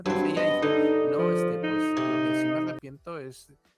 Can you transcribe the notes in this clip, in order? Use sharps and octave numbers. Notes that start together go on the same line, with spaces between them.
G2 F#3 C4
B3 D#5
D3 D#4
F3
D#4
C3